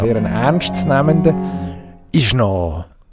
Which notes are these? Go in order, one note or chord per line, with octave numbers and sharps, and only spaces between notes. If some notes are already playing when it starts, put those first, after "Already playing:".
Already playing: A2
F3 F4
C#3
D#5
F#2
D#5
F5
F#2
F#3
C#3
F2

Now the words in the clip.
sehr ein ernstzunehmender, ist noch,